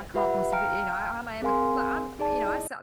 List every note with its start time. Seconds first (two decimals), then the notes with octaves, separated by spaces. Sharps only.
0.14 F4 G4 B4 E5 F#5 B5
0.52 F5 G5 A#5 F6 D7
1.42 C4 G#4 A#4 F5 G#5 C6
2.19 D#4 G#4 D5 A5
2.45 E4 D#5